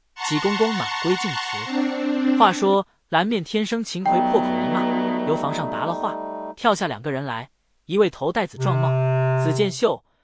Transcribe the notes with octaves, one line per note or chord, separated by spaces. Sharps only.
F#5 A5 A#5 C6 C#6
C4 D4
F#3 G3 A3 B3 D#4 G5
C3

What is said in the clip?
济公公满归晋祠。话说蓝面天生秦奎破口一骂，由房上答了话，跳下两个人来，一位头戴紫状帽，紫箭袖，